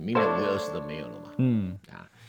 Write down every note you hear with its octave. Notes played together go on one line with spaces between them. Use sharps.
A3 D4 C5 C#5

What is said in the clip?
明年五月二十都没有了嘛？嗯啊。